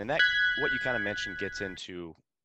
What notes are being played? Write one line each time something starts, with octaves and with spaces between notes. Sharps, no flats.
F#6 G#6 B6